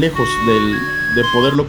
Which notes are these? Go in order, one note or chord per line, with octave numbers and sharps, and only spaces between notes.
F#4
G#6
C6